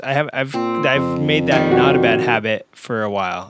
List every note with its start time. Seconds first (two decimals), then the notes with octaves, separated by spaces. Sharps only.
0.54 A#2 C4
0.96 F2
1.51 D#3 G3
1.72 F#4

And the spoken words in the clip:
I have I've I've made that not a bad habit for a while.